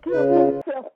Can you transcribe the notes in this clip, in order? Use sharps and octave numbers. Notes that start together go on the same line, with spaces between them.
C#3 B4
F4